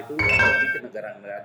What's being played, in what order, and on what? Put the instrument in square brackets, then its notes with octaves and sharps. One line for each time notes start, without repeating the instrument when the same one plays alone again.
[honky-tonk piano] C#7
E7
G6